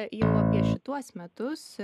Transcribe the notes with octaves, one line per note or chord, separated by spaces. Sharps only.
A1